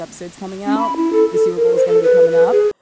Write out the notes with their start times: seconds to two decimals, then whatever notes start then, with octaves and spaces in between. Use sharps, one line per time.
0.66 C#4
0.78 B5
0.96 E4
1.13 A4
1.34 A4
1.56 A#4
1.75 C5
1.88 A4
2.03 B4
2.31 B4
2.52 G#4